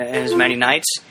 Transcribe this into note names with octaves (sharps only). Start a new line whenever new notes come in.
A4
F4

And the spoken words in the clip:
as many nights.